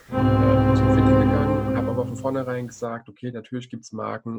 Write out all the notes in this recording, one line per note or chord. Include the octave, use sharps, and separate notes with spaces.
C2 G#2 B2 C4